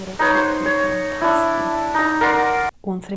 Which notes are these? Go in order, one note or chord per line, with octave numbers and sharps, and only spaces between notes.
D#4 B4 C#5
C5 C6
C#5
D4 E4
D#4 A#5
A#4 D5 F#5 C6